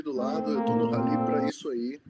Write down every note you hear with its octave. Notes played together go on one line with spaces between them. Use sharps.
A3 C4
A3
A#3
A#2
A#2 C4
A4